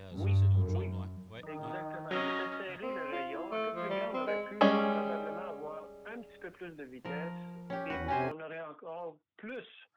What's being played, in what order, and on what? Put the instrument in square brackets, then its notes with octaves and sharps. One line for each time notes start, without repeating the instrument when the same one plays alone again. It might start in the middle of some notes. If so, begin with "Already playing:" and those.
[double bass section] G2
F#2
[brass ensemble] D#3 [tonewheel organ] D#4
[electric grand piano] F#3 [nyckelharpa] C#4 D#5 [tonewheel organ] A#5 F6 G#6
[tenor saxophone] C4
F4
E4
A3
F3
G3
C4
G#3
[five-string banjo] G3 G#3 C#4 C#5
[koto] F3 A#4
C#4 G4
[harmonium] E2 [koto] F#4 B4 F#5
[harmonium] C3 G#5 [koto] C#4 G4 C5